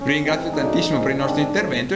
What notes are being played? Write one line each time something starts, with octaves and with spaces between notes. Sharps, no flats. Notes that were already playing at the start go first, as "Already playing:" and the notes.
Already playing: C#4
E3 G#3 C4
D2 C#3 F#3 A3 D4 D#4
A#2 F3 G#3
G#2 D#3 G#3 C4 D4
A2 F3 A3